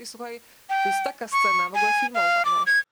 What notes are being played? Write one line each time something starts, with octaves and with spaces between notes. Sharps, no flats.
G5
C#6
G#5
F5
D6
G#6